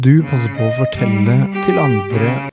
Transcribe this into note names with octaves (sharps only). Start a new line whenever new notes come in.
C#3
D#5
G3
G4
C#3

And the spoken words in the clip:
du passe på å fortelle til andre